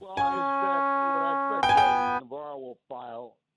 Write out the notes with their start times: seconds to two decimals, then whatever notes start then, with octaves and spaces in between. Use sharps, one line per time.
0.17 C#4 G#5
1.62 B3 G5
1.69 G#5
1.77 G5